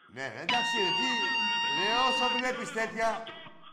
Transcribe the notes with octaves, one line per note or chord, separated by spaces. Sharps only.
A#5 B5